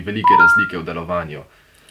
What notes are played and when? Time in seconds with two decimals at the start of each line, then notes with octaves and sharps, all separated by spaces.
0.24 B5
0.32 A#5
0.40 F6